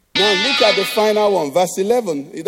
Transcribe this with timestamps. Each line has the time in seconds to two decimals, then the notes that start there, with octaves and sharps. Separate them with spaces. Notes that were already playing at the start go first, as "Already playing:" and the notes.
0.16 D4
0.44 C#4
0.58 B3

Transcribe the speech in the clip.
Now look at the final one, verse 11.